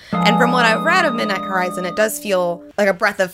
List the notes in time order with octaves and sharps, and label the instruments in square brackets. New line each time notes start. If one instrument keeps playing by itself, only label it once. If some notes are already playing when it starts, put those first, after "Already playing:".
[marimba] F3 [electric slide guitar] G#3 A4 F5 [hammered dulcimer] D4 G#4 B4 [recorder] D#6